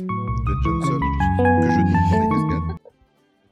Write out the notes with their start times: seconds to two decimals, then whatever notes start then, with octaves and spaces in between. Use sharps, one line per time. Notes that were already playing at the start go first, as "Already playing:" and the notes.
Already playing: F#3
0.09 A2 C#6
0.28 B1 C#6
0.46 C#2 D#6
0.65 E3 C#6
0.84 C#3 C#6
1.01 C#2 B5
1.20 F#2 G#5
1.39 B3
1.45 G#5
1.58 E3
1.69 G#5
1.76 F#2
1.93 E2 A5
2.13 A3 A5
2.31 D#3 C#6
2.49 E2 C#6